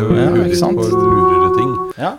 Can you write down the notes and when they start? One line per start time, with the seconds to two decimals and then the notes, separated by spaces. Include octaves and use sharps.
0.10 F3
0.89 F#4